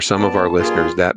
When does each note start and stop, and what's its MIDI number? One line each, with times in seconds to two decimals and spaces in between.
0.16 0.46 59
0.16 0.44 74
0.16 0.54 81
0.60 0.87 43
0.60 0.87 46
0.60 0.87 53
0.60 0.86 58
0.60 0.93 65
0.60 0.89 68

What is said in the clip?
some of our listeners that